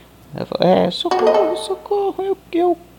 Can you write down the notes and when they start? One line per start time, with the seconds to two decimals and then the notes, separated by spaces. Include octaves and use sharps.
1.11 F#4
1.19 A#3
1.27 D#5
1.34 A4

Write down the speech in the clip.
Ela fala, é, socorro, socorro, eu, eu